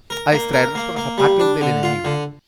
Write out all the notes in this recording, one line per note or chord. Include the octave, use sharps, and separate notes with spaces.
A#4
A#3
A#4
A#3
A#3
G3
D4
D3
F4
D3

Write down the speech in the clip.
a distraernos con los ataques del enemigo.